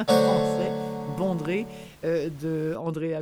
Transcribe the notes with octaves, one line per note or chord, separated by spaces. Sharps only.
D3 F#3 A3 F#4 C5